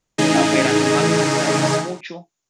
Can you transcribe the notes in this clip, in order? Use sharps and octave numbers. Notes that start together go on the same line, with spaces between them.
A2 C#3 E3 D#4 G#4 D#5